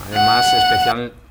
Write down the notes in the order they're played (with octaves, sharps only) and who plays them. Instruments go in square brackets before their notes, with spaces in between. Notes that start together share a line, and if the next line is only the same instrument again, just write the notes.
[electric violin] F#5